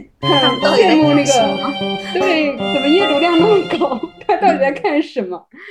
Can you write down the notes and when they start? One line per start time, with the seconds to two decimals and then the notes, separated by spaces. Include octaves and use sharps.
0.23 C#3 C6
0.62 G3 C#4 A#5
1.02 C#3 G5
1.41 G3 C#4
1.81 G3
2.20 C#4 G#4 D#5
2.60 G3 F5
3.00 C#4 G#4 D#5
3.39 F3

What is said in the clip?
很羡慕那个，对，怎么阅读量那么高？他到底在看什么？